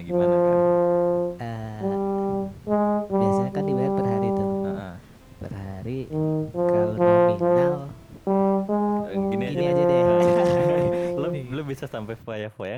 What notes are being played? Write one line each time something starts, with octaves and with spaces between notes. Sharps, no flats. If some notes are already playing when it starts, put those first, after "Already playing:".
F3
G3
G#3
G3
G3
D#3
F3
F3
F3
G3
G#3
G3
F3